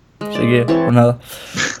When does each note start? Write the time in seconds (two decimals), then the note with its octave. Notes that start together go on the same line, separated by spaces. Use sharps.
0.21 G#3
0.35 D5
0.68 E3 C4 C#5 A5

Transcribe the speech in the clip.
Así que, pues nada.